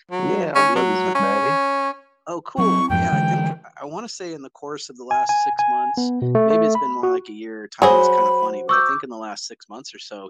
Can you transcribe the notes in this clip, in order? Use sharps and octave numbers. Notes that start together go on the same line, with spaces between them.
F#3
C#4
F#3
C#4
F#3 C4 C#6
F2 G#2 F3 G5
D3 E3 G#3
G#5
G#5
G#5
B3
B2
A3
A3
B5
F#4
F#3 F#4 G#4 C5 B5
C#6 D6 E6 G6